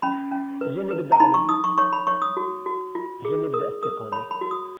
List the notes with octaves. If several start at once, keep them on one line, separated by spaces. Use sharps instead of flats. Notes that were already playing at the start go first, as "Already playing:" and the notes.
C#4 B5
C#4
B4
B4
A#5
D#4 B5
C#6
D#4 D#6
C#6
C#5 C#6
B5
C#5 C#6
D#6
F#4
F#4
F4
G#4
A#4 D#6
A#4 D#6
C#5 B5
B5
F#4
D#6